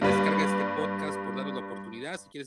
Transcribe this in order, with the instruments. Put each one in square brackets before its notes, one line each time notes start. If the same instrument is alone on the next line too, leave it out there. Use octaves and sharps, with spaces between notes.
[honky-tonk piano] G2 G3 A#3 B4 B6